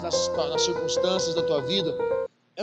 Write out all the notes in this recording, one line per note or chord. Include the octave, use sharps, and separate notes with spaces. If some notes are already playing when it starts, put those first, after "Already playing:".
Already playing: F2
C5
B4
A#4
B4
C5
B4
B4
B4
B4
A#4
C5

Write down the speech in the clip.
nas, nas circunstâncias da tua vida. É